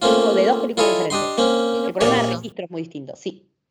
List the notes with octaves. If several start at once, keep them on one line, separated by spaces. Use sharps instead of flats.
A3 A#3 C4 C#4 F4
E4 F4 G#4 A4 C#5 D#5
D4 G4 D#5 G5 C6
A#3 C4 C#4
A#1 A#3 G4 G#4 C#5 D5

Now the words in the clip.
es como de dos películas diferentes. El problema de registro es muy distinto, sí.